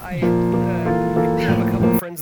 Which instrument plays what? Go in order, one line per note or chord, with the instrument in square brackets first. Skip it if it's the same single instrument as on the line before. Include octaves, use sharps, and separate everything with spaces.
[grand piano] A#2 F3 A#3
A#2 F3 A#3
E3 A#3 F4 A4
E3 A#3 F4 A4
A2 F3 A#3
A2 F3 A#3